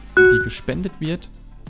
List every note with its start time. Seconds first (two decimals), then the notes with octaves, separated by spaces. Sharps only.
0.17 F#4 F#6